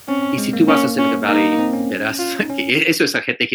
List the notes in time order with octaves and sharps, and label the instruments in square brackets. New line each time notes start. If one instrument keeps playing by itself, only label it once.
[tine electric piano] C4 [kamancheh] C#4
[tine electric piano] G#3
A#3
[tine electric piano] A#3 [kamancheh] C#4
[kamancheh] C#4
[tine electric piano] A#3 [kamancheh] D#4
[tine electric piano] A#3
C4
C#4
[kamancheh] F4
[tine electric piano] D#4
C#4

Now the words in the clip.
Y si tú vas a Silicon Valley, verás que e, eso es la gente que